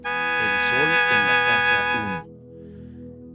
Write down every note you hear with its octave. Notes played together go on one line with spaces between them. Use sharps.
B3 G#5